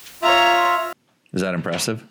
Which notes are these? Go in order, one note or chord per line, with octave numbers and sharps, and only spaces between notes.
F4 C#5 E5 A#5